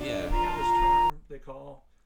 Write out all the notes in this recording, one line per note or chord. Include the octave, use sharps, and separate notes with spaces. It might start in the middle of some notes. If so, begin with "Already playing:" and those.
Already playing: D4
F4 A#5
A5
A#5